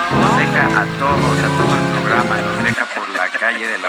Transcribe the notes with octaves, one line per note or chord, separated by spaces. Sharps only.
E2 C#3 E3 G#3 B3 A#5
A2 E3 A3 B5
F#2 D3 F3 A3 C#4
B5
C#3 F3 G#3 C#4 E4 C6
A2 F3 G#3
A#2 A#5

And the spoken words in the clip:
nos deja a todos, a todo el programa, nos deja por la calle de la